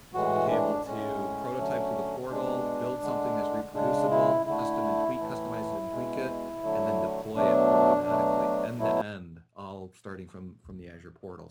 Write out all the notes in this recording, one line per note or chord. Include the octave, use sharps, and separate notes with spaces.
A2 E3 G#3 F#4
D4
A2 G#3 C#4
D3 F#3 A3
B2 G#3 D4
D3 G#3
C#3 G#3 D4
E4
D3 A3 E4
A2 E3 A3
B2 G#3
D3 F#3 A3
B2 F#3 A3 D4
B2 F#3 A3
B2 F#3 A3 E4